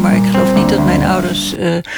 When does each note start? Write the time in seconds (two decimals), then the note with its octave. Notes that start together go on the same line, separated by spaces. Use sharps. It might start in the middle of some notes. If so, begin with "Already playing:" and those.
Already playing: G3 A#3
0.13 A#2
0.34 C4
0.56 D2 A#3 D4
0.78 D2